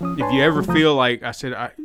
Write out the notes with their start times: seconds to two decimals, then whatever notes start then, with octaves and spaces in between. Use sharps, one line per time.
0.01 F3 C#4 D#6
0.20 D4 B4 C#5 G#5 A5 C6
0.56 F#3 G#3
0.68 C2 F3 A3 A#5 D#6 G6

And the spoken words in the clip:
if you ever feel like I said, I,